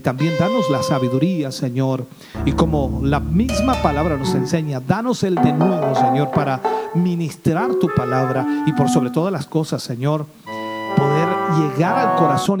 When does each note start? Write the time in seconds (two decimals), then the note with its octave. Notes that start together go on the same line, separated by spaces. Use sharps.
0.18 C5
2.35 A1 D2 A2
3.49 D#5
3.73 A4
4.24 D3 F#3
5.37 B3
5.61 D#5
5.82 A3
5.96 C4
6.33 G3
6.65 A4
7.57 F#4 C5
7.86 G#4 A4
8.16 D3 A4
8.37 D4
8.71 B3
10.47 A2 B5
10.89 G3
11.84 B2 E3 F#3 C#5